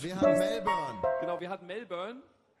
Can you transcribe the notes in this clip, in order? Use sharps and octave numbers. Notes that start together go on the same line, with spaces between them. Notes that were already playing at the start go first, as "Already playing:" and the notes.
D4 C#5 E5 E6
A#5 C#6
C5 E5 F5